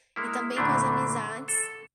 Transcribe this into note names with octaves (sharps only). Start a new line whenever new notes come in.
G#3 A#3 E4
D2 A#2 D3 E3 A3 D4
A4